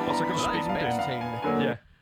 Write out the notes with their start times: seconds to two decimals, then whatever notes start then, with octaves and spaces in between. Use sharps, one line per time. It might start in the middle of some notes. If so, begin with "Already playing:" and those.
Already playing: E3 G3 B3 D4 A5
0.10 A#5
0.24 B5
0.40 D#6
0.54 A5
0.69 F5
0.84 F#5
0.99 F5
1.21 G#5
1.42 D3 F#3 A#3 G#5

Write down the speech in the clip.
Og så kan du Så der er spinde den. Ja,